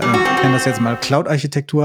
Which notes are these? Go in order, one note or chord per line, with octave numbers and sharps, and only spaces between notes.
G3
F#4
C4
C4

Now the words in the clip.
äh, ich nenne das jetzt mal Cloud-Architektur